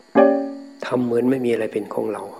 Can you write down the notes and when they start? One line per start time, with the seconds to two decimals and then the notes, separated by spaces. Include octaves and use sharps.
0.15 A#3 C#4 G4 C#5 D5 G5